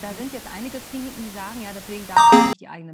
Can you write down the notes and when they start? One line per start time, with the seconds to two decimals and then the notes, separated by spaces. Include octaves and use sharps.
2.17 A#5 D6 D#6 G6
2.32 A#3 C4 G#4